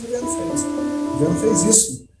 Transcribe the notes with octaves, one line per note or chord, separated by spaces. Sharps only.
E4
D4
D4
E4
D4
E4